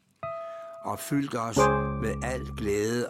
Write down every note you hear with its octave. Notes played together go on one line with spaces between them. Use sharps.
E5 D#6
C#2 C#4 G#4 C5 D6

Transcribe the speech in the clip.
og fyldt os med al glæde